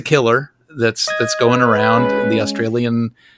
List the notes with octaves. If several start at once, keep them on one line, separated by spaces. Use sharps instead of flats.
D#5 D#6 G#6
B4
G#3 C#4